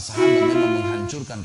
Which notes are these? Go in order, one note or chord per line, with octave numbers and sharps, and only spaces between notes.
E4 F#4
F4